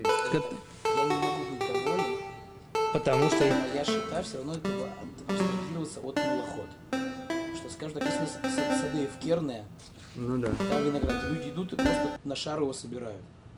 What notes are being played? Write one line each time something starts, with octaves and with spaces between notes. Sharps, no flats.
A4
B4
A4
A4
F#4
F#4
G4
G4
A4
G4
A4
A4
G4
E4
D4
C4
A3
G3
G3
F#3
D4
C4
E4
C4
D4
C4
D4
C4
G3
A3
B3
C4
D4